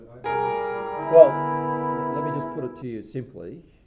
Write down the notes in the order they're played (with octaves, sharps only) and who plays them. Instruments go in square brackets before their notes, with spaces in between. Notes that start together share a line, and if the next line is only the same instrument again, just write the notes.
[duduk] G3 [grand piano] G#4 A#4
[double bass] D3 B3 [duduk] E4